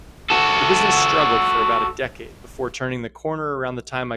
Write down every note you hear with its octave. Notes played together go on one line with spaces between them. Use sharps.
F#4 A4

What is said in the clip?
The business struggled for about a decade before turning the corner around the time my